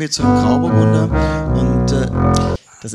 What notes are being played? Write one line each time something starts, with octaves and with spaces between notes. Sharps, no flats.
G1 B3
A2
C#2 D#3
B1
F1